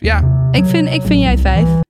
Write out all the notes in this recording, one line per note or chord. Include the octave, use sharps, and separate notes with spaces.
D#2
C3
F#3
A1
C2
E3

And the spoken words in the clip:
Ja, Ik, vind, ik vind jij vijf.